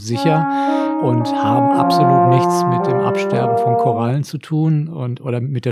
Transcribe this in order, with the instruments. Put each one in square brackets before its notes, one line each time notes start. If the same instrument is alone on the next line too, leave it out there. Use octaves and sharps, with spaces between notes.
[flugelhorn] C#4
D#4
C#4
F3
F3
G3
A#3